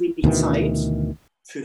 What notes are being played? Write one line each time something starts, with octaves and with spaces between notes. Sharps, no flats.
D2 B2 D#3 E3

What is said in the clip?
wenig Zeit für